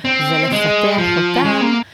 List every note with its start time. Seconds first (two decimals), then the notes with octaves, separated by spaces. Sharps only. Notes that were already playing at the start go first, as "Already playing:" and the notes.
0.05 C4
0.52 G#3
0.98 F3
1.45 G#3
1.61 A#3